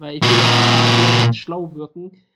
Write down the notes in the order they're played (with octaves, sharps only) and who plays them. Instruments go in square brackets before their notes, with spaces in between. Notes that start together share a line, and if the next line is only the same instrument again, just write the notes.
[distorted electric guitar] A#2 F#4